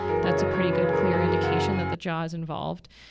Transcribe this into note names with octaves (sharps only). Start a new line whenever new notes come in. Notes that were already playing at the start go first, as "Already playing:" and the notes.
Already playing: F#2 G#4
E3 A#4
C#3 C#5
F#2 D#5
F#2 C#5
E3
B4
C#3
G#4
A#4
F#2
F#2 G#4
E3 A#4
C#3 F#5
F#2 G#5
G#5